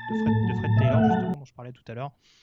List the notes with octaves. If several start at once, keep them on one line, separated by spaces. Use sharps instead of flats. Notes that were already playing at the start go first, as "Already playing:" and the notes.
Already playing: A5
A3
A2
F#3
A2
B2 E5
A3 F#5
F#3 A5